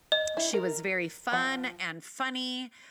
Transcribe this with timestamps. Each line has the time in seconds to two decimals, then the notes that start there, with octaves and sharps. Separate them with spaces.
0.12 D#5
0.37 E4
0.54 A#4
1.32 F3 F#5